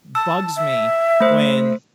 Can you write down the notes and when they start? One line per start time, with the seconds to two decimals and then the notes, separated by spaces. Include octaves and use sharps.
0.15 A5 E6
0.57 E5
1.20 A3 C5